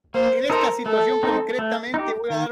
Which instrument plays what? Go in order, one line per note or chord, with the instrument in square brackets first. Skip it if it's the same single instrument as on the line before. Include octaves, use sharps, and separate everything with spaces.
[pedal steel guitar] A#3 [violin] C5
[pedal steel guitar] D#4 A4 C5 [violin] A#4
[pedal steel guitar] A3 [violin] A4
[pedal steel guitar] C4 D#4
A3
D#4 G4
D#3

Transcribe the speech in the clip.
En esta situación concretamente voy a dar